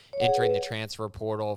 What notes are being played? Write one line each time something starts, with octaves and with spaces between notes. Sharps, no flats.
C#5
F#5
G#4
B4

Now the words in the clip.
entering the transfer portal.